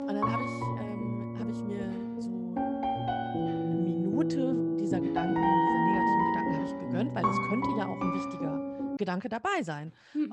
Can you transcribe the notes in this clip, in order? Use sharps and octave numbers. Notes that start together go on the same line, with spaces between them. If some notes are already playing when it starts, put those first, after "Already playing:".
Already playing: C#4
A#2 C#6
A#2 B5
A#2
A#3
A#3
A#3
C#4 G5
G5
A#2
F#5
E3
E3
E3
E3
C#3
F#5
E3
A#5
G5
A#3 A#5
A#5
G3
B5
C#4
B2
G3 C#6
C#4 B5
C#4 D6
C#4
C#4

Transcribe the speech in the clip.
Und dann habe ich, ähm, hab ich mir so eine Minute dieser Gedanken, dieser negativen Gedanken habe ich gegönnt, weil es könnte ja auch ein wichtiger Gedanke dabei sein, mhm.